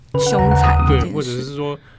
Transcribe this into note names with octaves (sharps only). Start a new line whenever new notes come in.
C#3 B4
F#5
D#2 A#5
F#5
D#2 D#6
D#6
C#3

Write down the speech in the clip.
凶残。对，或者是说